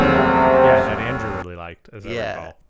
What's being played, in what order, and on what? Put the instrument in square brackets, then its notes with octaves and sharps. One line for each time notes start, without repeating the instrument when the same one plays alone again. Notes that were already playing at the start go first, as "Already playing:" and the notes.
Already playing: [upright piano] F1 D#2 C#3 F#3 C4
[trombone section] C3